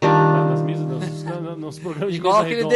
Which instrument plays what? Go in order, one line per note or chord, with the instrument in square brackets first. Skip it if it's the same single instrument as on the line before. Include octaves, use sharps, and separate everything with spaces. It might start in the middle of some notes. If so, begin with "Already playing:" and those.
[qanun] D#3 G3 D4 F4